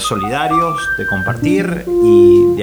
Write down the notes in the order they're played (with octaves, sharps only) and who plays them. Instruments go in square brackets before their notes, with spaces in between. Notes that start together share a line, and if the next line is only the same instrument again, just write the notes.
[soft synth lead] D#6
F#5
D6
G6
A#2
D4
F3
F4